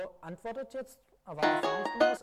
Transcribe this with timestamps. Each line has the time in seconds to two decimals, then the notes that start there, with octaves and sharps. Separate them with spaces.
1.43 D#3 E4 F4 F#5 A#5
1.63 F#4 G#4 C#5
1.85 A#5
2.00 F4 D#5 F#5